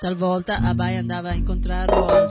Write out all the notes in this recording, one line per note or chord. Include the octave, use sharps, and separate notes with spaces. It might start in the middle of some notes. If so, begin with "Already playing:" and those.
F2 A#2
F#1 F#2
D#5 A#5
G#2 D5 D#5